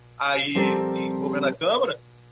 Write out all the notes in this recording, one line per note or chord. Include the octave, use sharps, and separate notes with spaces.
F3 G3 C4 G4 A4 A#4